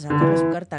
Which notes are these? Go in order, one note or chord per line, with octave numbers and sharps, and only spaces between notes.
D3
E3